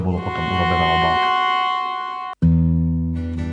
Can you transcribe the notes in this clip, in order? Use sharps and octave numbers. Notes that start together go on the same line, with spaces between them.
F#4 C6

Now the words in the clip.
bolo potom urobená obalka.